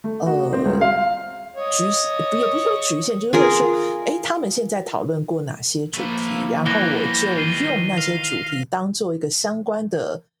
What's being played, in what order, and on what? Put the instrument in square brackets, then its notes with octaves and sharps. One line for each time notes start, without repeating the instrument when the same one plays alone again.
[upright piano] A3
F#4
C4
C#2
F5
[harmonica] C#5 D#5
[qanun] F4 G#4 A#4
[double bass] F3 A#3 [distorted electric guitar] A3 B4
[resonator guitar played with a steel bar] E3 [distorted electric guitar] G3 B3 [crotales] A#6 G7
[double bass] D#3 [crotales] C7 D#7 G7
[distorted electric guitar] F5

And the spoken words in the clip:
呃。局限不也不是说局限，就是会说，哎，他们现在讨论过哪些主题，然后我就用那些主题当做一个相关的